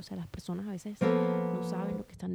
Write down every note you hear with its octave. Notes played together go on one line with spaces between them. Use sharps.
F3 A#3 B3 A4 C#5